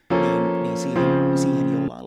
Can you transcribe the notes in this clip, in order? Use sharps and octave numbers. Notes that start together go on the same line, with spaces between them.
F3 A#3 C#4 A4
C#3 F3 C4